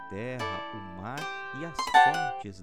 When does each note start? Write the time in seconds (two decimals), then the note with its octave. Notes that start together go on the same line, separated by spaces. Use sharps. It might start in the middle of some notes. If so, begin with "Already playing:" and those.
Already playing: G5 B5
0.39 E4 A4 D5
1.17 G4 C5
1.79 C6
1.87 B5
1.94 G4 C5 F#5 A5
2.14 F#5